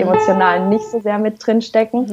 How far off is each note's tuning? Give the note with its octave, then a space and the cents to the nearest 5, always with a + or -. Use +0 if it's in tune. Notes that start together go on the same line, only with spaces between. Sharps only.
A4 -40 A5 +0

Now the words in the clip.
emotional nicht so sehr mit drin stecken.